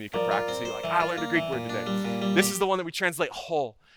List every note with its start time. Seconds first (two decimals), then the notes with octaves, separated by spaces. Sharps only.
0.14 F3 A#4 D5
0.31 F4
0.48 C4
0.65 C5
0.84 E3
1.00 F4
1.18 A#3
1.35 E3
1.53 A#2
1.69 D4
1.86 G3
2.05 A#2
2.22 G3
2.39 G4